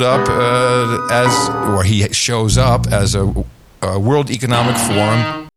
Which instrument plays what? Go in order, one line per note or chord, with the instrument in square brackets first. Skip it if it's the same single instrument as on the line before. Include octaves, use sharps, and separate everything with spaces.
[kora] C3 B3 D4 [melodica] B4 D#6
[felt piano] D#1 A#1 [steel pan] B5
[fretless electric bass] A#1
[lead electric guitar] G2 A#2
D#3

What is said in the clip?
up uh, as, or he shows up as a, a, World Economic Forum